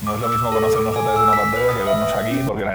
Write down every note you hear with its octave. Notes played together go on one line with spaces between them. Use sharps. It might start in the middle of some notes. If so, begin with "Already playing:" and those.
D6
E6
A4
D6
G#5
E6
B6
B4
D#6
E5
C#4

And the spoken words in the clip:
No es lo mismo conocernos a través de una pantalla que vernos aquí porque la